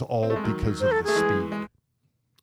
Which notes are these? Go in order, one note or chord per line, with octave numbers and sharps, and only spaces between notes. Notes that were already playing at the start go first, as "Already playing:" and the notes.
C4
A3
G#3
D#3 F#3
C5
A4
A3 G#4
E3 G#3
G#3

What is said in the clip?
all because of the speed.